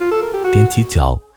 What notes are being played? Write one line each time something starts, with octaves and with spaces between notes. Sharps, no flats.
F4
A4
A#4
G4
F#4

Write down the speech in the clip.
踮起脚，